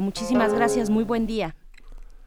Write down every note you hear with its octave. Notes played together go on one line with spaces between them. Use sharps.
F3
G#3 C4
C#3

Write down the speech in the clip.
Muchísimas gracias, muy buen día.